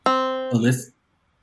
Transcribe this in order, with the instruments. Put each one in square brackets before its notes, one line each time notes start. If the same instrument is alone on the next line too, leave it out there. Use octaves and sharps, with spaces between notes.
[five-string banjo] C4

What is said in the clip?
Well, this